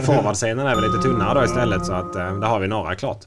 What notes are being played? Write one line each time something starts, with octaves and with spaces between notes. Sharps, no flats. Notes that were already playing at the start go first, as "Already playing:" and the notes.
D1 F3 F#3 D#6